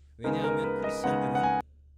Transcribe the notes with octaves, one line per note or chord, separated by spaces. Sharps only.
C#3 G#3 B3 D#4 A#4
A#4
B4
D#5
C#3 G#3 B3 D#4 F#5
F#5
G#5